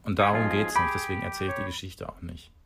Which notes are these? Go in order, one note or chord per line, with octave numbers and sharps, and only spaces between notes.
D#4 F4 G4 G#4
B1 F3 F4
G4 B5
C#5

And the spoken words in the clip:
Und darum geht's nicht. Deswegen erzähle ich die Geschichte auch nicht.